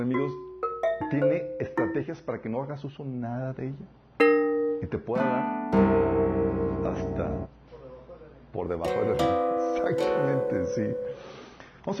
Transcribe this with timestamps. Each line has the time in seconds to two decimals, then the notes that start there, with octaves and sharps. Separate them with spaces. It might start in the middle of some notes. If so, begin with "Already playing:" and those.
0.14 F#4
0.63 A#4
0.83 E5
1.01 D#4
1.22 C5
1.77 E4
4.20 D4 A#4 A#6
5.15 A3 B3 D4
5.72 C2 F#2
8.84 F#3 B4 C5
9.19 C4 E4 D5 D#5 F5 D6
9.98 G#3 F#4 A4 C5 C#5